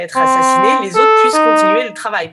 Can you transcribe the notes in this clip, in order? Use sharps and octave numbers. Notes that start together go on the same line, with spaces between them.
C4
A4
D#4